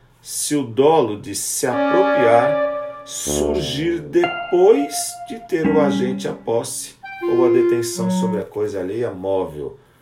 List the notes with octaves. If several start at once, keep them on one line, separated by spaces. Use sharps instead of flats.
C#4 D5
D2
F5
G3 C#4
G5
F4
F#3